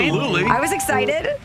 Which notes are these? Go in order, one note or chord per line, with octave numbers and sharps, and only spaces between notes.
D#3
D3
B5
G5
G#2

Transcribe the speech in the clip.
Absolutely. I was excited.